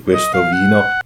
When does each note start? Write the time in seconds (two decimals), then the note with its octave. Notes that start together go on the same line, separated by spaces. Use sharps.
0.14 D#5
0.34 F5
0.53 F#5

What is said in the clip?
questo vino